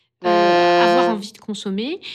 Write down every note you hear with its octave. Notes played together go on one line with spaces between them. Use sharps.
F3